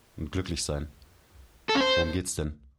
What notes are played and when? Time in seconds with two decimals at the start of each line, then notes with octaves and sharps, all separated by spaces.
1.69 A4
1.75 C#4
1.81 C5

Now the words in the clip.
und glücklich sein. Worum geht's denn?